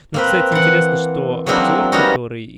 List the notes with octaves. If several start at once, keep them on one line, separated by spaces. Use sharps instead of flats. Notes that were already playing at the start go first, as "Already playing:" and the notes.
A#3 C4 B4
E3 F#5
F#3 G#3 A#3 C4 D4 E4
G3 A#3 B3 C#4 D#4 F#4